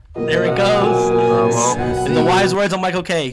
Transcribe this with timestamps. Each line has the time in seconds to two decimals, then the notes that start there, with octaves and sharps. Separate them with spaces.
0.15 B2 F#3 A#3 D#5
0.48 B2 F#3 A#3 F#5
0.80 B2 F#3 A#3 G#5
1.12 B2 F#3 A#3 G#5
1.46 B2 F#3 B3
1.77 B2 F#3 B3 F#5
2.11 B2 F#3 B3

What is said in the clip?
There it goes. Oh, well. In the wise words of Michael K.